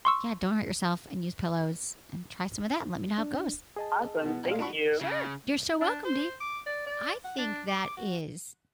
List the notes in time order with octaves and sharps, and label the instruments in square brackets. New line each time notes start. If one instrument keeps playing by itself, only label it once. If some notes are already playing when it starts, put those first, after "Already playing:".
[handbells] C6 C#6 E6
[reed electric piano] D4
G#4 D#5 A5
[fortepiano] B2 E3 B3
A#2 G#3 F5
F#4 B5 C#6
[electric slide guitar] C#3
[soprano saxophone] D4
C5
D6
D5
D5
F#5
D4
D6
F#4